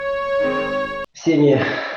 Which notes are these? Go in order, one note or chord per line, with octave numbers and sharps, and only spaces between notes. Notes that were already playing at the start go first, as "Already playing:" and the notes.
Already playing: C#5
D#3 G#3 C4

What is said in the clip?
всеми